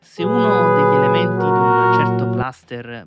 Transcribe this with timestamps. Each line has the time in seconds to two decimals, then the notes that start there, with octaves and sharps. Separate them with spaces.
0.20 A#2 F#3 G#4 B4
1.38 F#4 A#4
1.78 A#2 F#3